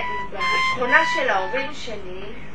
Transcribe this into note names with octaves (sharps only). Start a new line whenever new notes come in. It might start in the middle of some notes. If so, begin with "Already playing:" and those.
Already playing: B5
C6
B5
A5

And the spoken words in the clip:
בשכונה של ההורים שלי,